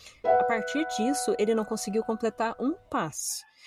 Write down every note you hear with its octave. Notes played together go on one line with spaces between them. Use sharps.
B4 E5 F#5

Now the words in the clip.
A partir disso, ele não conseguiu completar um passe.